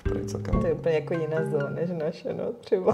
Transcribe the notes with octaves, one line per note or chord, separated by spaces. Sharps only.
G#2 D4 G4
A#2 C#3 F#3 A3 C5 C#6
C6 G6
D3 G#3 G4
F6